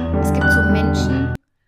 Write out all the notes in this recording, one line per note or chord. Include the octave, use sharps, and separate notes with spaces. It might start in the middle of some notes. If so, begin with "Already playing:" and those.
Already playing: E2
D3 G3
E2 F#6
D3 G3
B2